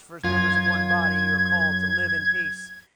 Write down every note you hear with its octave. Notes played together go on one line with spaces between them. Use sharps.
F#2 F4 G#6